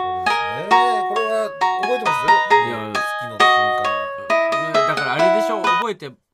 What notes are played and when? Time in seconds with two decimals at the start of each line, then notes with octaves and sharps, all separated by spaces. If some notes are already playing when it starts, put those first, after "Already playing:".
Already playing: F#4
0.26 A#4 D#5 G#5
0.71 F#4 A#5
1.16 C#5
1.61 F#4 A#5
1.83 G#5
2.05 B4 D#5 A#5
2.28 A#5
2.50 G#4 A#5
2.95 D#5 G#5
3.40 F#4 D#5
3.84 C#5
4.30 E4 D#5
4.52 D#5
4.74 G#4 D#5 E5
4.97 F#5
5.19 E4 F#5
5.64 B4 D#5